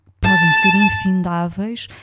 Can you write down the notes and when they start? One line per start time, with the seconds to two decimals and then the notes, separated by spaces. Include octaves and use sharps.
0.24 A5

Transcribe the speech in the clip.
podem ser infindáveis,